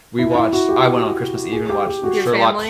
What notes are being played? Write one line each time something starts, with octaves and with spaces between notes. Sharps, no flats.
E4
E4
F#4
G4
G#4
G4
G4
F#4